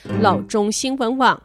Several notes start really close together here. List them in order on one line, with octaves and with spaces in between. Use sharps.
C#3 G#2 G3